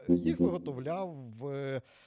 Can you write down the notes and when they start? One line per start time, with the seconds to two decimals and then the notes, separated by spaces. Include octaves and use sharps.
0.09 F2
0.25 E2
0.40 F2